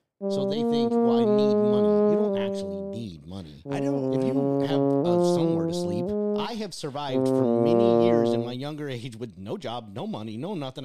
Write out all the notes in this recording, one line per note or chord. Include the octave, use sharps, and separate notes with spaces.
G3
A#3
A#3
G#3
G3
C#3
C3
C#3
C#3
F3
E3
F3
G#3
C3
A#2